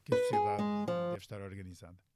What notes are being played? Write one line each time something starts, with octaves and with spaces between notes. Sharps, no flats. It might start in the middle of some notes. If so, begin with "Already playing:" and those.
B4
G#4
G#3
F3